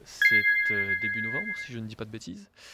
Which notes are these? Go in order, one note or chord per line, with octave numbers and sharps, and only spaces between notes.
G#6 C7